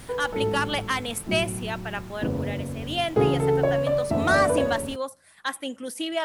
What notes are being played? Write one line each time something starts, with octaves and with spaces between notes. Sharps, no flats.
B4
A1 G#2 F#3 A4
B1 A2 F#3
F#1 E2 C#3 E3
D2 C#3 E3 A3 G#4
A4
C#5
D5
F#1 E2 D3 A3 E5
E5
D5
B4
C#5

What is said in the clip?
aplicarle anestesia para poder curar ese diente y hacer tratamientos más invasivos, hasta inclusive a